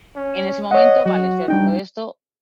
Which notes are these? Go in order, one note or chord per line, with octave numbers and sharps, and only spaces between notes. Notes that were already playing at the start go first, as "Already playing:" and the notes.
C#4
C#5 D#5 F#5
F#3 F#4
G3 D4 D#4 G5